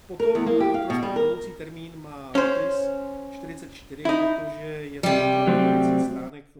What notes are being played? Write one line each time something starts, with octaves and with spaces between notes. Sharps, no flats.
A#4
E2
A#3
G4
F5
B2
G3
A#4
C#4 C5
D#4 E4
C3 G3
F#3 A3 C4